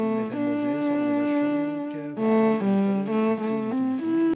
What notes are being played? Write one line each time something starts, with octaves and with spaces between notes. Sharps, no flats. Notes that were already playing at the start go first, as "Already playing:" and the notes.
Already playing: A3
D4
A3
G3
A3
A3
C4
E4